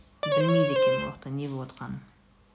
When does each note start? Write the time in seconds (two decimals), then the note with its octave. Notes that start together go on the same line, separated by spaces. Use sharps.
0.23 D5
0.32 C#5
0.41 C5
0.49 C#5
0.76 C5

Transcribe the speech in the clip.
Білмейді екенмін ол жақта не болып жатқанын.